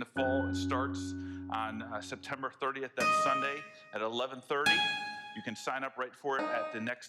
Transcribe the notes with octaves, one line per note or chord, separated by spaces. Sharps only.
F#2 F#6
D#5
G#5
D#4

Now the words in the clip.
the fall, it starts on uh, September 30th, that Sunday at 11:30. You can sign up right for it at the Next